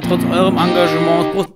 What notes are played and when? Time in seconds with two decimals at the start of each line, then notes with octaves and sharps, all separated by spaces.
0.03 F2 A#2
0.58 D#4 G4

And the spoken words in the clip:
trotz eurem Engagement,